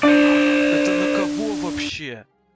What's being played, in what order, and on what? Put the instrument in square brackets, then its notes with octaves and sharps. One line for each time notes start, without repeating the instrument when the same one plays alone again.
[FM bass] D4 [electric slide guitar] C5 D5